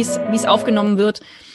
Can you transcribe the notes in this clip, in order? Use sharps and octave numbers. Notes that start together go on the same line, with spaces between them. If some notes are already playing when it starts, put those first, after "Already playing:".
Already playing: A2 F3 G#3 B3
D5
E5
D#5
C#5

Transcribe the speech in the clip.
es aufgenommen wird